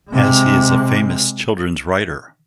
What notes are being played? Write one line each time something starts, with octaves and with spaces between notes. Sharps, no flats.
C3 G#3